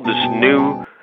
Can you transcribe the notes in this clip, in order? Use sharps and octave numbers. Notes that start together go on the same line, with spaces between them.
B2 A5
G#5
B2 G5 A5
G3
G3 G5 A5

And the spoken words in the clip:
this new